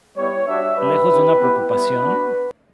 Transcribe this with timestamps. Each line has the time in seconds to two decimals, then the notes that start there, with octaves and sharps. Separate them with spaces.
0.16 G3 B3 E4 C#5
0.47 G3 D4 F#4 E5
0.78 G3 D4 G4 B4
1.09 C#4 E4 G4
1.39 B3 E4 G4
1.70 G3 B3 E4 B4
2.00 B3 D4 F#4